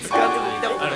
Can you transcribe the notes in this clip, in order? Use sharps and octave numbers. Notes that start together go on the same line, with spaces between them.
D4 F#4 D5 G5 G#5 C#6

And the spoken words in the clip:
図鑑でも見たことない。